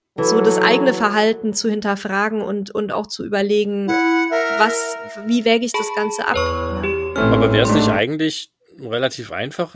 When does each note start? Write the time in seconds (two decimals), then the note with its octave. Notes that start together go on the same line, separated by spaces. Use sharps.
0.18 E3 F#3 A4
3.88 E4 F#5
4.31 A#4 E5
5.74 G#4 A5 B5
6.34 E2 B4 C#5 C#6
6.84 G4
7.16 A1 E3 A3 C4 C#4 F6
7.65 G#2 G3 A3 D4 C6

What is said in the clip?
so das eigene Verhalten zu hinterfragen und, und auch zu überlegen, was, wie wäge ich das Ganze ab, ja. Aber wäre es nicht eigentlich relativ einfach?